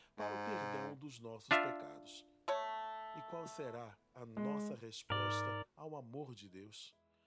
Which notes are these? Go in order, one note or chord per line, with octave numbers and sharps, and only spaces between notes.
G#2
D4 F4 E5
A3 C#5
G#3
G#2 A#4 D5